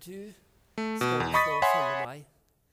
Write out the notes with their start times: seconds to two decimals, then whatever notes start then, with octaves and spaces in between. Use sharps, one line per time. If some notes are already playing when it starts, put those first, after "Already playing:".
0.78 A3
1.01 B2
1.20 E2
1.34 D#5 B5 C#6 D#6 A6 B6
1.62 C#5 E5 F#5 G#5 B5 C6